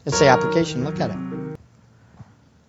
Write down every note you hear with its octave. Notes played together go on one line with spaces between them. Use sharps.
F#3 A#4 C#5
D#3
D#3
D#3
F#3
F#3
C3
D#3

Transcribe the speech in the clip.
It's the application. Look at it.